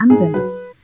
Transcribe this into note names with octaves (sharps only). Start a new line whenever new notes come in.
G#2 G#4
F#3 B4